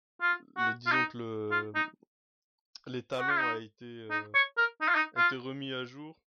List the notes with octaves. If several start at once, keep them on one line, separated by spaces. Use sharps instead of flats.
F4
F#4
F4
D#4
F4
D#4
F#4
F4
D#4
D#4
C#5
A#4
D#4
F4
D#4
F4